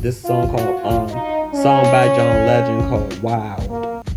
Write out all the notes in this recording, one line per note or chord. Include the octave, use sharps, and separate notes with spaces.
F4
F#4
F4
D#4
C#4
A#3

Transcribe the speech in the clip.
this song called um song by John Legend called Wild.